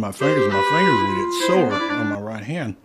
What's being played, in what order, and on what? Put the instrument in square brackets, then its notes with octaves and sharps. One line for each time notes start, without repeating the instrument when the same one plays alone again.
[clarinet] G4 [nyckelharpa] C5
[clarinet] G4
[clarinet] G4 [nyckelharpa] B4
[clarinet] G4
G4
F4
E4
F4
[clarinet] E4 [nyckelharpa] C5
[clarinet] B3
[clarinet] D4 [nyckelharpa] D5
[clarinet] E4
D4